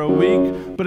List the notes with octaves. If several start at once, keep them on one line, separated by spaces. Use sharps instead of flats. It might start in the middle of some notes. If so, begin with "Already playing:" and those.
F#2